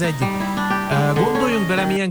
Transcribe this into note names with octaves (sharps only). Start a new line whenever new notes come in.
D#4
G3
E4
D4
G4
G#3
D3
C#4
D#5
D#3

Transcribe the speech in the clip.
egyik. Gondoljunk bele, milyen